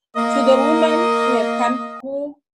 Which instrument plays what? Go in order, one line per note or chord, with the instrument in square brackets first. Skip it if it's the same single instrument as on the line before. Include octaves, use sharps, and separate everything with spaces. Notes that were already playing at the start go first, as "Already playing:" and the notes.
[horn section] A#3 D#5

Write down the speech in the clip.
To the women who have come, who